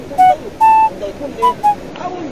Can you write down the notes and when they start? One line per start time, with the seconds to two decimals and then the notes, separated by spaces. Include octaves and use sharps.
0.18 F#5
0.61 A5
1.42 B5
1.64 G#5